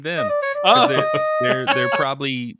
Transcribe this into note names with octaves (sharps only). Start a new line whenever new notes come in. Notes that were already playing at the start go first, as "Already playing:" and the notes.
D#5
D5
C#5
D5
D#5
C#5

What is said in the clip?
them. 'cause Oh. They're, they're they're probably